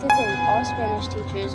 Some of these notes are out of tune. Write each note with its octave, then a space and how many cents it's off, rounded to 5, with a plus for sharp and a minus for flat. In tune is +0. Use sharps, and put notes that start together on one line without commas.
G#5 +10